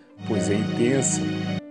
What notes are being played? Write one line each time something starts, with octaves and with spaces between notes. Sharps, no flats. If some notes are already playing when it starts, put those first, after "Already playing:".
G#2 D#3 F#3 D#5 F#5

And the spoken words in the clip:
pois é intenso.